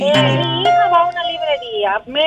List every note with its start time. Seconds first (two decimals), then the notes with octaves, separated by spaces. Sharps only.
0.14 C3
0.65 F5